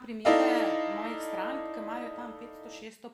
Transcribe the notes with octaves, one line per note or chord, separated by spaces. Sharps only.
D#4 E4 A4 D5 D#5 F5